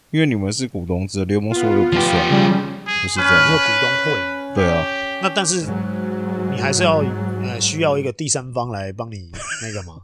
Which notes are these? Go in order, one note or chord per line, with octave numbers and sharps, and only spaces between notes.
B3 F4
F3 G4
C#3 G3
G#4
C#4 B4
G4
G#2 F#3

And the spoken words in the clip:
因为你们是股东制，联盟说了又不算，不是这样吗？就是股东会嘛。对啊。那但是你还是要呃需要一个第三方来帮你那个嘛。